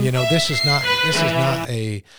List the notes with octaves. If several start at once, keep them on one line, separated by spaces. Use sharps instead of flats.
E5
C7
B4
E3